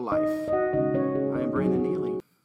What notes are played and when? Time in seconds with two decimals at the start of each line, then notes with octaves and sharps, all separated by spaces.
0.12 D#4 D#5
0.48 D#5
0.53 F#4 F#5
0.73 C#3 G#3 C#4 D#4 D#5
0.94 C#4 C#5
1.15 G#4
1.35 D#4 D#5
1.56 F#3 B3 D#4 G#4
1.66 F#4
1.76 G#4